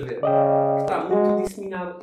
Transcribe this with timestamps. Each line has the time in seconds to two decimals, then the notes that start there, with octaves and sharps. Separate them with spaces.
0.23 C#3 D5 D#5 G5
1.11 G#3 F#4